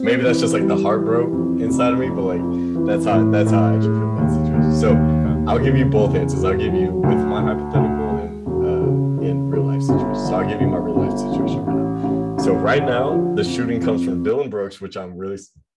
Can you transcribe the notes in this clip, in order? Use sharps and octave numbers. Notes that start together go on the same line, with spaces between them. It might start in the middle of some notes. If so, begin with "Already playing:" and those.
Already playing: C4
E3
G3
E3
F2
F1
F2
F2
E3
A2
A2
G#3
D#2
D#2
D#2
D#2
C#3
E2
E1
F#3
D2
D2
D2
G#3
E1
C#3
C#3
C#3
G1
D3
G1
G1
A1
A1
A1
A1
D3
F3
F2
F2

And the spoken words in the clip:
Maybe that's just like the heart broke inside of me, but like that's how that's how I actually feel about the situation. So okay. I'll give you both answers. I'll give you with my hypothetical and um, in real life situation. So I'll give you my real life situation right now. So right now the shooting comes from Dillon Brooks, which I'm really